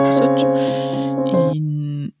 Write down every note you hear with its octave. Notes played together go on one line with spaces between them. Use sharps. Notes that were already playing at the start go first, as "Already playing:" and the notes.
Already playing: C#3 C#5
C4
C4
C#3
C#3
C4
C5